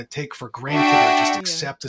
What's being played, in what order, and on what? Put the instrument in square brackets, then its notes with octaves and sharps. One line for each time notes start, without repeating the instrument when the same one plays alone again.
[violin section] D4 F#4 E5 F#5 G5 D7